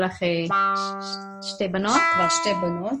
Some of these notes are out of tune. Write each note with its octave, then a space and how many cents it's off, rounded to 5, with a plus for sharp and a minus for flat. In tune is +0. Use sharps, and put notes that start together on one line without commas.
G3 +0
E4 +15